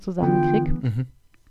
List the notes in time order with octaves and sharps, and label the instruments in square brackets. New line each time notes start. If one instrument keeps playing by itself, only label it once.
[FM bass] D3 [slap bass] E3 B3 [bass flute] F4 [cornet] G5